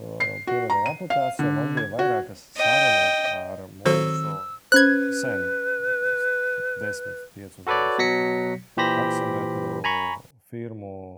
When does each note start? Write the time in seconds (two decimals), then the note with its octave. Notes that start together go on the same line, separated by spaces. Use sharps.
0.20 C7
0.47 F#4
0.70 A#5
0.86 D#7
1.10 F5
1.39 D3
1.77 G#6
1.99 F#4
2.57 D#5 G5
3.86 D#3 F#3 C4 F#4 A4 C5 E6
4.72 C#4 B4 C5 F#6 G#6
7.67 F#4 A4 B4 C#5 D5
7.98 B2 F#3 A#6 B6 C#7
8.77 A#2 E3 G4 C5 B5 A#6
9.84 G#5 A#5 B5 C#6